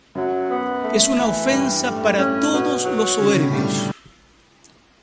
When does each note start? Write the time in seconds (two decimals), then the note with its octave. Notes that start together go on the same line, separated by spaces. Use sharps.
0.15 F#2 F#3
0.49 B3
0.83 A3
1.17 E3
1.50 G2 G3
1.84 A2
2.17 C#4
2.51 B2
2.84 F#3
3.18 D3 C#4
3.27 C#3
3.35 B2
3.43 A2
3.51 G2 G3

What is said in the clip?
Es una ofensa para todos los soberbios.